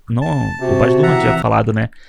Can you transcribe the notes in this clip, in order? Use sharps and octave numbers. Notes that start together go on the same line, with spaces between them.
A5
C3 F#4
E3 E5 F#5 A#5